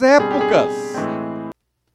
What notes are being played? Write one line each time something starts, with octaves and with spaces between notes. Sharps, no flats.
B2 G3 C4 G#4
G4
G#4
A2 E3 G#3 C4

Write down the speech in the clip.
épocas.